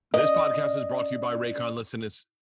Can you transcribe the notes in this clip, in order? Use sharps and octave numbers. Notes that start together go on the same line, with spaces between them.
C#4 D5 D#5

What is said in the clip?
This podcast is brought to you by Raycon. Listen, it's